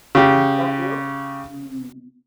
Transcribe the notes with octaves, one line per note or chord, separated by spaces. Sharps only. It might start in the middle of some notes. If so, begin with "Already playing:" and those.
C#3 G4